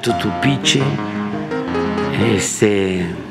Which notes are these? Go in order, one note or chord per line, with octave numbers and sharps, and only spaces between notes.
F2 F5
F2
G3
D#3
G#2
G#2
G#3
D#3
C4 A#4
F2
G#4
G#3
G#4
C#3
C4 A#4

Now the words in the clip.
tutupiche, este,